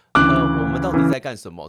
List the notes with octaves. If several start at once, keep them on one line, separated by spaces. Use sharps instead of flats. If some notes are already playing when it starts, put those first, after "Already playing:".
D2 C#3 E3 D6 F#6
C#3 E3